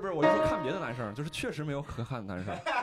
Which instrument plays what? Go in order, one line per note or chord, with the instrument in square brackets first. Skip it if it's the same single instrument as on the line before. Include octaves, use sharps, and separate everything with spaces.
[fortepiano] D4 D#4 C#5 D#5 A#5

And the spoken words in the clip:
不是，我就说看别的男生，就是确实没有可看的男生，